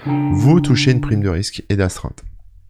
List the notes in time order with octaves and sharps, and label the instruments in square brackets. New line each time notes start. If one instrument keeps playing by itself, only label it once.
[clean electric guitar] C#3 D4 A4 G5 A#5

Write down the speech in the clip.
vous touchez une prime de risque et d'astreinte.